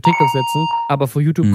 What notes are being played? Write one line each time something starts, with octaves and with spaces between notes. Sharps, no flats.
A#5
C#7
A#5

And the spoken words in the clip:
TikTok setzen. Aber für YouTube mhm.